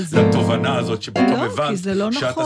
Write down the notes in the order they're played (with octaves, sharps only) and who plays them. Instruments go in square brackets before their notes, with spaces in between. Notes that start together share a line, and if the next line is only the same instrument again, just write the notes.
[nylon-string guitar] G#2 B2 F3 A#3 A4 D5
B3 C4 F#4 C#5 D5 F5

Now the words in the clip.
לתובנה הזאת שפתאום לא, הבנת לא שאת נכון.